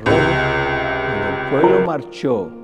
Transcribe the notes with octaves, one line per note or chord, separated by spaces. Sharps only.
C#2 C3
F3 A#4